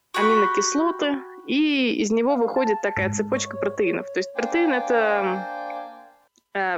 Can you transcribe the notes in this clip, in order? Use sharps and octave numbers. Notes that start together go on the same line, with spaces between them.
F#4 G4 B5
F5
A5
G#2
C#5
C#5
A#3 D4 C5 G5 G#5 D6